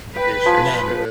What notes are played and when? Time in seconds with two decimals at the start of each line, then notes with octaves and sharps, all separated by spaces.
0.16 B4 G5
0.46 F3 G#5